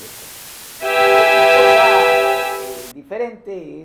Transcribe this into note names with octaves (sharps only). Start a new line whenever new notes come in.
G4 B4 E5 G#5 E6